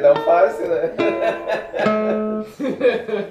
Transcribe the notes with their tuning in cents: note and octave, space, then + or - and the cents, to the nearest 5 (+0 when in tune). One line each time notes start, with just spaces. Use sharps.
A#4 -45
E4 +40
A3 -40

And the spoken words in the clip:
tão fácil, né?